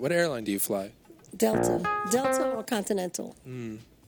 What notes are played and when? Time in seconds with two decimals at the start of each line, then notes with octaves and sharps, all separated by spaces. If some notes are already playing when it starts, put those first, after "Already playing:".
1.53 A#1
1.85 G#4
2.24 C4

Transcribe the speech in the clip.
What airline do you fly? Delta, Delta or Continental, hmm.